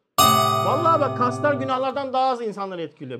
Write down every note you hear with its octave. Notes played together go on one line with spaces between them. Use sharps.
A2 C3 F#5 D6 D#6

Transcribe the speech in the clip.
Vallahi bak kaslar günahlardan daha az insanları etkiliyor.